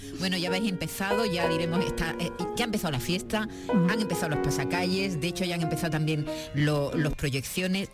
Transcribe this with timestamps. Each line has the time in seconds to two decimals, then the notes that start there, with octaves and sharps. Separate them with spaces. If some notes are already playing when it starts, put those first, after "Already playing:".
Already playing: C#3
0.47 A#4
1.11 B4
1.39 C#5
1.43 B2 B4
1.67 B2
1.76 A#2 A#4
2.40 G#2 G#4
2.49 A#2
2.57 G#2
2.73 A#2
3.04 B2
3.26 A#2
3.48 F#2
3.69 F2 B4
3.91 A#4
4.13 G#4
4.34 F#2 F#4
4.98 C#3
5.14 F#3
5.30 F3
5.46 F3
5.62 D#3 F4
6.27 D#4
6.92 C#3 B3